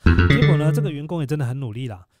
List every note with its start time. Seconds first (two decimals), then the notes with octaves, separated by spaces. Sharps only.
0.06 E2
0.18 F2
0.30 C#3
0.42 D3